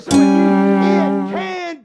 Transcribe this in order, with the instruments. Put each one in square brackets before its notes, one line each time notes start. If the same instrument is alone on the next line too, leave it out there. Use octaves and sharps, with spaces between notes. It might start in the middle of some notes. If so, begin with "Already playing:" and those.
[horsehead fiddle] G3 [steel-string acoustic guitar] C#4 G#5